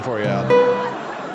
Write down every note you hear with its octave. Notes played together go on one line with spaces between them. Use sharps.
C2
B4